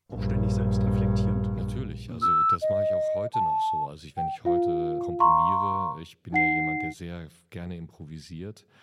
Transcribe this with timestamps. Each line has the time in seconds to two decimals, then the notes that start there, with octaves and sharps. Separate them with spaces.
0.12 A#1 G2
2.22 E6
2.62 D#5
3.34 A5
4.17 G5
4.45 F4 F5
5.20 F5 A#5 C6 C#6
6.33 D#4 F#5 C7